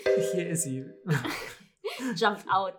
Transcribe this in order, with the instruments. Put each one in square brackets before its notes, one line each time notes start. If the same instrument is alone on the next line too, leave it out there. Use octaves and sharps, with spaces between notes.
[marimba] G4 B4 C5 D#5